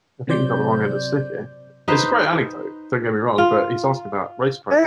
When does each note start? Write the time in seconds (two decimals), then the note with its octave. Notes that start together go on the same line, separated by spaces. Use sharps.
0.27 C3 F#3 C4 C5 D5 G6
1.88 D#4 B4 C5
3.38 F4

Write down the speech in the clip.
I think you've got the wrong end of the stick here. It's a great anecdote. Don't get me wrong, but he's asking about race programs.